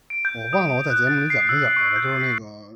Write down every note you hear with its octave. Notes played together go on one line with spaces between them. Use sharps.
D7
G6
D#6
F#6
A6
C7
E6
C#6
G6
B6